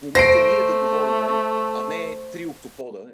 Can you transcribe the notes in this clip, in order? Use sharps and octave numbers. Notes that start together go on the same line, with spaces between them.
A3 C5 A#6 C7 D7